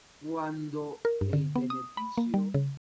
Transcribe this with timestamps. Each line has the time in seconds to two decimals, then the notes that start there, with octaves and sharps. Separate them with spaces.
1.05 A#4
1.21 G2
1.33 D3
1.56 B3
1.70 D#6
1.97 B5
2.18 A#3
2.34 G3
2.54 C#3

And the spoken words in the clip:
cuando el beneficio